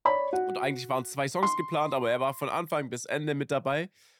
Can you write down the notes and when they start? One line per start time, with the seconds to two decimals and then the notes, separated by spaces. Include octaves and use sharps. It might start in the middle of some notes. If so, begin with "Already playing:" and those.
0.05 C#5 D5 B5
0.33 F#4 F#5
1.43 C6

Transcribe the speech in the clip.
Und eigentlich waren zwei Songs geplant, aber er war von Anfang bis Ende mit dabei